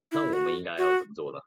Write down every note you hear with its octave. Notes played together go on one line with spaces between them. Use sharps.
E4
F#4
F#4